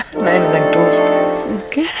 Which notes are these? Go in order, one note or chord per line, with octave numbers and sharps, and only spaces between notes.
C3 F3 A3 D4 D#4 A4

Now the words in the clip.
Nein, wir sagen dos. Okay.